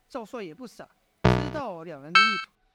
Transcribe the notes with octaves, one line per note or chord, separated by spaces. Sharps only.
B1
E6 G6 C#7